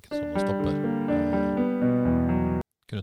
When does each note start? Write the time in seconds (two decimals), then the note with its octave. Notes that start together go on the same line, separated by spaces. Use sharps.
0.11 D4
0.35 G3
0.59 D3
0.84 A#3
1.08 D4
1.33 G3
1.57 B3
1.81 B2
2.05 E2
2.29 F#3